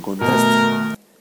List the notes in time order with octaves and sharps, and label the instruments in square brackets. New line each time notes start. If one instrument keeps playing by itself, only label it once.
[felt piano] B2 [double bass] D#3 A3 [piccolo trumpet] A#4